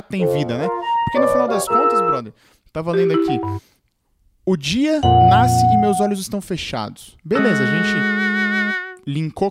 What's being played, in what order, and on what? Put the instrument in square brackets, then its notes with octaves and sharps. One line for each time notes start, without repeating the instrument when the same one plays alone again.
[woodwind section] F2
F4 A#4
A#5
B2 C#5 D5
B2 G3 C#5 F5
F4 G#4 A#4 A#5 E6
[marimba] G4
E4
F#5
G2
[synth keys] F2 A#2 [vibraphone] F#5
[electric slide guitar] G#3 G#4 A4 [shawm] F#4